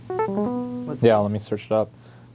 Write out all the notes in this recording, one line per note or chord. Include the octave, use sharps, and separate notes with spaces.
F#4
A4
G3
G#3
B3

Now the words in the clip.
let's Yeah, let me search it up.